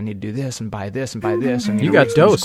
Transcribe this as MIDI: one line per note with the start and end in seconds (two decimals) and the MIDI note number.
1.22 1.39 65
1.42 1.59 59
1.63 1.84 56
1.85 1.97 62
2.00 2.18 70
2.20 2.38 54